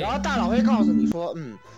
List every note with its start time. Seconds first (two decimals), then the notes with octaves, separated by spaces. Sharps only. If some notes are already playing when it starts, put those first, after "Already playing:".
Already playing: C2
0.14 G3
0.36 A#3
0.58 A3
0.80 D4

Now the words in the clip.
然后大佬会告诉你说，嗯。